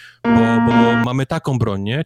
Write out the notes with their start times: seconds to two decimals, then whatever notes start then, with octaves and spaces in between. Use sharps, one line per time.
0.25 A#3
0.71 A#3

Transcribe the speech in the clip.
bo, bo mamy taką broń, nie?